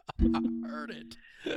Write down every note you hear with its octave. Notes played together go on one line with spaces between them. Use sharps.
A#3 E4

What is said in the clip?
I heard it.